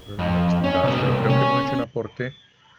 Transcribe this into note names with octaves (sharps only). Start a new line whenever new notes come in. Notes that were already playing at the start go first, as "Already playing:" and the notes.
F2
C#4
C2 B3
C2
C#4